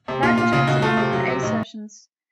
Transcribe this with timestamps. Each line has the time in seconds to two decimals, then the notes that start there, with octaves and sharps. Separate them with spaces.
0.08 C3
0.23 A#2 F4
0.38 A#2 F4
0.53 C#3 F4
0.67 C#3 D#4 F#4
0.82 A3 F4
0.97 C3
1.13 F#3
1.27 C3
1.42 A2 D#4